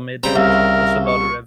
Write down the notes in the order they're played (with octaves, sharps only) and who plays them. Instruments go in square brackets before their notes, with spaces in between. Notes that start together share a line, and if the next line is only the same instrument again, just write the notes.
[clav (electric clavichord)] C#3 G3 C4 [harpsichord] G5 A#5
[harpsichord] C2 [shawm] A#4 [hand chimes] E5 F5 E6
[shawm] C#6